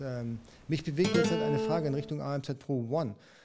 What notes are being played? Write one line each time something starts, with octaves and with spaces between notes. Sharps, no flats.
A3
A#3
A3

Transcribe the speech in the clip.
Ähm, mich bewegt jetzt halt eine Frage in Richtung AMZ Pro One.